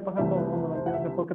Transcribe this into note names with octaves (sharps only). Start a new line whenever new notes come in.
C2 C3 E3 A3 E5
B4
B4
C5
F#5
E5